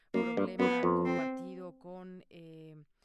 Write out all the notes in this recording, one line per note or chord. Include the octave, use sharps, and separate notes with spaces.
F#2 A#3
G2
F#2 B3
F2
C4